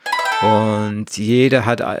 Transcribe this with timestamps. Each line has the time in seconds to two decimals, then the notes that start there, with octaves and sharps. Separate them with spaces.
0.06 G#5
0.12 B5
0.19 E5
0.25 G5
0.32 A4